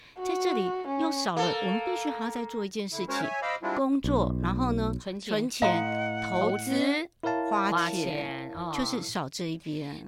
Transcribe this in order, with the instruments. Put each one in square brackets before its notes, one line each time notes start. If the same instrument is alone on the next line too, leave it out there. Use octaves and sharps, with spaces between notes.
[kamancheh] F#4
C#4
[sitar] A#3 A4
[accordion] D3 E4
G#3 C#4 F#4 A#4 C5 C#5
C#5 E5 G#5
C5 D#5 F5 B5 D6 E6
G3 G#3 C4 D4 E4 F4
[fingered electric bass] B1
[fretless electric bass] A2 [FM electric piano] D#5 [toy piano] F5 A#5 C6 [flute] F#5
[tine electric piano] E4 A#4 C#5 F5 A5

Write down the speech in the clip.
在这里又少了。我们必须还要再做一件事情：工作，然后呢，存钱，存钱投资。花钱，花钱哦，就是少这一边。